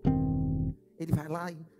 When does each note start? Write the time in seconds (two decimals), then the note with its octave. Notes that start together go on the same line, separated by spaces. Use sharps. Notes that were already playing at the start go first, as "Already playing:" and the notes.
0.05 E1 G2 D#3 C4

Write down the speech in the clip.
Ele vai lá e